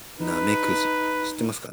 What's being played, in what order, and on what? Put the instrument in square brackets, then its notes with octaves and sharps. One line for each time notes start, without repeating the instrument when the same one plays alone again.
[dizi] D#4 [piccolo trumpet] B4